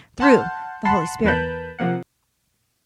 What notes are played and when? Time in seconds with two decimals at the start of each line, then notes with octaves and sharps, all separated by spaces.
0.20 F#5 A5 C6 F6 G6
0.85 F#5 A5 B5 C6
1.25 E2 A#4 B4 A5 B5 G6
1.79 C3 F3 A#3 F#5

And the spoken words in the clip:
through the Holy Spirit.